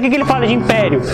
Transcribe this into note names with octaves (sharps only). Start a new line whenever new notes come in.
C#2 C#6
B2 G#3
C#2
B2 G#3